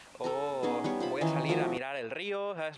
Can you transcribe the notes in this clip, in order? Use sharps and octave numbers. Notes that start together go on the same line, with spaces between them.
A4 A#4 A#5
B3 C#4 D#4 G#4
G3 B3 C#5
F4 C5 B5
D#3 E3 C#4 D#4
F3 A3 E4 F#4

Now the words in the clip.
o voy a salir a mirar el río, ¿sabes?